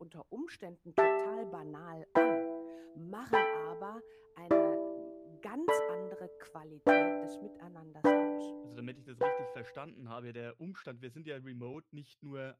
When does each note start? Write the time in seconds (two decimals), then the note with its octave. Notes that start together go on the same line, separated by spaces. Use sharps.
0.98 G4 E5 A5
2.15 E4 B4 E5 G5 B5
3.33 A4 G5 B5
4.51 E4 G4 D5
5.68 A4 D5 B5
6.87 D4 B4 E5 G5
8.04 D4 B4 G5 B5
9.21 B4 G5 B5